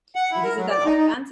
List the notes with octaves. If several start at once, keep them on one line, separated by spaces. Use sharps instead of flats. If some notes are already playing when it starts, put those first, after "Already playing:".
F#5
E4
A#4
F#3
D5
D#4
D#4